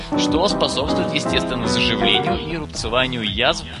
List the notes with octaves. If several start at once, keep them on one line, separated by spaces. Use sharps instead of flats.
D#3 F#3 B3 D4 D5
C3 E3 G3 C4 D#4
A#2 F#3 B3 C#4 D#4 G#4 C#5
F3 G#3 C4 E4 E5
B2 F#3 B3
D3 G3 A#3 F4 F5
F#4 F#5
F4 F5